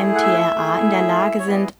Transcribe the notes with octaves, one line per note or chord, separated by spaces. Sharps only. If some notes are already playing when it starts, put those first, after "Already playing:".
Already playing: A3 E4 G#4
F#5
E5
A3 E4 G#4
C#5
B3 E4 G#4 D#5